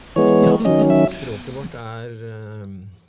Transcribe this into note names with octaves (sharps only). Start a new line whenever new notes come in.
E3 G#3 B3 C#5
D#3 F#3 C#4 D#5
E5